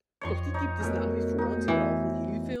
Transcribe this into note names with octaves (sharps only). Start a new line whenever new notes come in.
F2 C#5 D#5 C6 C#6
D#4 C#5
B2 A3 A#3 C#4
D#4 F#4
E3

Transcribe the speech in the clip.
Doch die gibt es nach wie vor und sie brauchen Hilfe